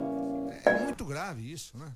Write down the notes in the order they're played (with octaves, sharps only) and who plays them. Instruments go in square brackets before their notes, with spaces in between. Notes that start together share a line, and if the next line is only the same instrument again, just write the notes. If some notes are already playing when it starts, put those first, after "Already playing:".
Already playing: [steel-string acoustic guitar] E2 C#3 G3 A#3 C#4
[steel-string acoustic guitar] E3 A#3 C#4 F4 [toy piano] D5